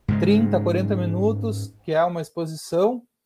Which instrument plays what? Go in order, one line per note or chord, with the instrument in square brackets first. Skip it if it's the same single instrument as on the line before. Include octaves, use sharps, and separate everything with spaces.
[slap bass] G#2 C#3 G#3